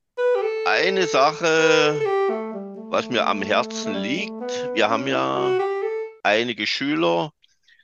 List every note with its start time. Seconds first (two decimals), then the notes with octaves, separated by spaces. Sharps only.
0.18 B4
0.35 G4
0.42 A4
1.59 B4
1.82 A4
2.00 A4
2.06 G4
2.30 A3
2.54 G3
2.77 A3
3.85 A3
3.94 G3
4.18 A3
4.41 B3
4.88 C#4
5.11 E4
5.36 F#4
5.59 G4
5.83 A4